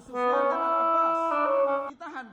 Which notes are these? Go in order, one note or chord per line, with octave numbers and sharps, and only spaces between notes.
B3
C#4
E4
D4
C#5
C#4